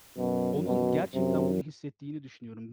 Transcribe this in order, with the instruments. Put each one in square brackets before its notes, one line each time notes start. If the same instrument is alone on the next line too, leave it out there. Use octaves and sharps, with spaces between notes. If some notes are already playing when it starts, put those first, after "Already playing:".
[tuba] F#2 [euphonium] B2
[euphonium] B2
[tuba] F#2 [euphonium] C3